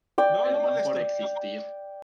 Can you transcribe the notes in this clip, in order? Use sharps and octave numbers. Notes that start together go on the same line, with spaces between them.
D5 G5